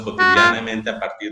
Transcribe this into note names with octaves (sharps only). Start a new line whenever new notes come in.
F#4
F4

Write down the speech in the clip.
cotidianamente a partir